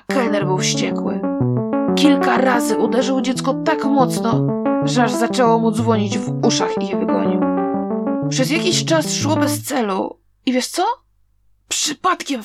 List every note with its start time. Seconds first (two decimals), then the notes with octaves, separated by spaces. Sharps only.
0.09 G3
0.27 D4
0.42 D3
0.58 A3
0.74 C#4
0.91 F#3
1.07 G3
1.23 C#4
1.41 B2
1.57 A3
1.73 C#4
1.88 F#3
2.05 C#4
2.21 F#4
2.37 G3
2.54 D4
2.70 A4
2.87 G3
3.02 G3
3.18 B3
3.36 E3
3.51 D4
3.67 A4
3.83 A3
4.00 E3
4.17 G3
4.33 C#3
4.49 A3
4.66 C#4
4.82 D3
4.97 B3
5.14 E4
5.30 G3
5.46 E3
5.63 A3
5.79 A2
5.95 G3
6.12 B3
6.27 C#3
6.43 D4
6.60 A4
6.77 G3
6.93 A3
7.09 D4
7.25 F#3
7.42 C#4
7.57 G4
7.74 G3
7.91 A3
8.07 C#4
8.22 D3
8.39 E3
8.56 A3
8.72 C#3
8.88 E3
9.05 G3
9.21 A2
9.36 D4